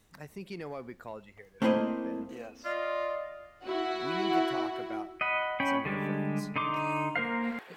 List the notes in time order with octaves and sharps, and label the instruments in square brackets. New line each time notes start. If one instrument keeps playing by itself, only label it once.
[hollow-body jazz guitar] A3 A#3 C4 E4 C5 D#5
[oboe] F4 [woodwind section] D5 D#5
[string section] E4 F#4 F#5
[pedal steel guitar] D#5 F#5 B5
C#4 C#5 G5 B5
D3 G3 G#3 G4
D3 D#4 C6 D6
A#3 A#4 C5 F5